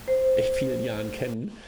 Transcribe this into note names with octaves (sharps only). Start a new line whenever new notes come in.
C5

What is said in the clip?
echt vielen Jahren kennen